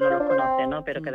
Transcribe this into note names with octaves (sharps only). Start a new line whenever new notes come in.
C5
F4
D4
C5
C4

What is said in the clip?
no los conoce, ¿no? Pero que mm.